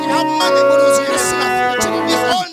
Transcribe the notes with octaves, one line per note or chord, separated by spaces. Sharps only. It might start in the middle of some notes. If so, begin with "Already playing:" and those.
Already playing: C#3 F#3 A3 D#4
B2 F#3 A3 C#4
B2 G#3 B3
A2 E3 G#3 A3
A3
B3